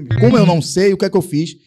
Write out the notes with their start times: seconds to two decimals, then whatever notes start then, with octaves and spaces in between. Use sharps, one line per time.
0.11 A2
0.18 B2
0.24 C3
0.31 A3
0.38 E3